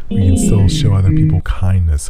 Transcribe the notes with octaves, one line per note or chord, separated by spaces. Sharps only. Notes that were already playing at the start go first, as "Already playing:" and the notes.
G3 A#3
G#3 C4
G3 A#3
F3 G#3
C3
D#3
C#3
C3 D#3